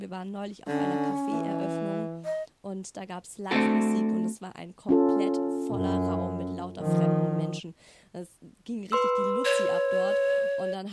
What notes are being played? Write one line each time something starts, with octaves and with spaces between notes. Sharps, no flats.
D3 C#4
E3
D#5
A3 C4 D4 F#4 A4
C#4 F4 A4
F#2
D#3 F3
B4 C6 E6
C#5